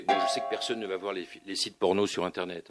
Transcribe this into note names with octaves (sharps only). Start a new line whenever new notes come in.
C#5 E5 F5 G5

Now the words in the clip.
bon, je sais que personne ne va voir les, sites porno sur Internet.